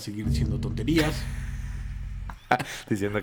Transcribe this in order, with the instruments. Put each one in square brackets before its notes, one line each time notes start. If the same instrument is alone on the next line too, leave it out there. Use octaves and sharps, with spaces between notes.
[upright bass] F#1 C2